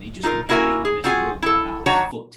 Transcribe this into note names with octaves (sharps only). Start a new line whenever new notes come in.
D#4 F4 G#4 A#4
A#3 E4 F#4 A#4 E5 G#5
G#4
C4 F4 F#4 G#4 G#5
E4 A4
D#3 F#3 D4 F#4 C#5 A#5